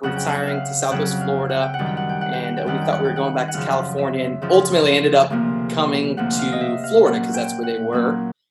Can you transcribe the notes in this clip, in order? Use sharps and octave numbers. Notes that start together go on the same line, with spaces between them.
F2 C#3 F#3 F#5
G5
F#5
E5 F5
G5
F2 C#3 F#3 F#5
F5
F#5
G5
F#5
F#2 D#3 G3
G5
F#5
G5
F#5
G5
F#5
G5
F#2 D#3 G3 F#5
G5
F#5
G5
F#5
F#5
F#2 C#3 F3 F5
E5
F#2 C#3 F3
D2 C3 F3 A#3
D2 C3 F3 A#3 F#5
F5
D#5
E5
F5
A#2 F#3 A#3 C#4 F#5
G5
F#5
A#2 F#3 A#3 C#4